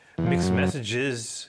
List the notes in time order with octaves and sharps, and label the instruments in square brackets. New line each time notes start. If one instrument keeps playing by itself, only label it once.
[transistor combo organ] E2
F3
F2
F#2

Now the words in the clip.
mixed messages.